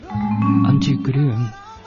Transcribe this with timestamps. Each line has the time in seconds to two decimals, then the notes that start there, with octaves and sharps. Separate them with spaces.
0.10 A2 G#3
0.21 A3
0.31 C4
0.42 F#3 C#4